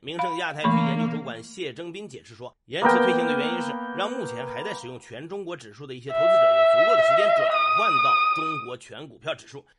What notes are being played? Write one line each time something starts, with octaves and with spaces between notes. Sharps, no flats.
F5 B5
E3 A3 A#3 B5
A#3 B3 A#4 G5
E5
D#6